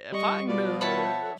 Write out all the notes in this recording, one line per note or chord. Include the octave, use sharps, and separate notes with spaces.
G3 D#5 C#6
B2 F4 D5
C#5 E5 F#5 A5 B5